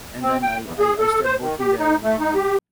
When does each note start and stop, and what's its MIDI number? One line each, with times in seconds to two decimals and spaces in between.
0.22 0.38 60
0.43 0.57 79
0.62 0.73 40
0.79 0.94 68
0.99 1.20 69
1.24 1.35 72
1.40 1.55 51
1.59 1.75 67
1.79 1.96 63
2.03 2.16 57
2.20 2.34 63
2.35 2.56 67